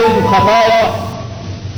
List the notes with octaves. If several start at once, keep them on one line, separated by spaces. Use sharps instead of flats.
A5
B4
B5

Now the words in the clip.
خطایا